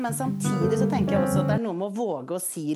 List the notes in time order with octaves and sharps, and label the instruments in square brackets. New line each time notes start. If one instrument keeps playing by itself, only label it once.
[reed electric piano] D3
G3
[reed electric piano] D3 [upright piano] B3
[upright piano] A#3
[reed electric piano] F2 [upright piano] A3
[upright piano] A#3
[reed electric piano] G3
F2
[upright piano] C#4
[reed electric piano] F2 [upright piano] C4
[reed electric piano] D3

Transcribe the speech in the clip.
Men samtidig så tenker jeg også at det er noe med å våge å si